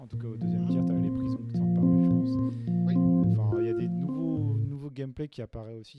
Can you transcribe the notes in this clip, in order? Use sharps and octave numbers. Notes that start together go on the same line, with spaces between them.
A#2
F3
C4
A#2
A#2
F3
C4
A#2
A#2
F3
C4
A2
F4
F3
C4
A2